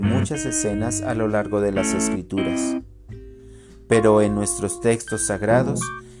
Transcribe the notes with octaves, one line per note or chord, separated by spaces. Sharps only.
G2 F#3 A3 C4
D#4
A3 C#4 E4 A4
C4 E4 D#5
F4 C#6
G6
B2 E3 F3 G#3
C#6 D6 G6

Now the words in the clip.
muchas escenas a lo largo de las escrituras. Pero en nuestros textos sagrados,